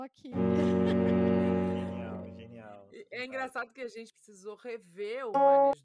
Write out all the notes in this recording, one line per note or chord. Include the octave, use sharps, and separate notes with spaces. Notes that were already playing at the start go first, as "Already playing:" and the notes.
F#2 A#2
C#4